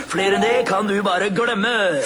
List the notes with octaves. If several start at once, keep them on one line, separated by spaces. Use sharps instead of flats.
G5
G4
F5
G#5
A#4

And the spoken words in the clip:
Flere enn det kan du bare glemme.